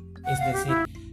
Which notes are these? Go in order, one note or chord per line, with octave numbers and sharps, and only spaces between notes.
F#5
F5
G4
E4